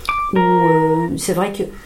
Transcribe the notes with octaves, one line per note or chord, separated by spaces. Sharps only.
D6
A#4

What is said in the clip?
Ou euh, c'est vrai que